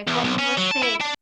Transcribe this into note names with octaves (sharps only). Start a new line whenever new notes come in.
E2
B1
C#4
F#3
A5
E4
D4